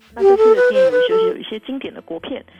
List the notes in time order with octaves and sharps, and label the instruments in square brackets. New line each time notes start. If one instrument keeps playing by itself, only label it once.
[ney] G4
A4
B4
C5
B4
A4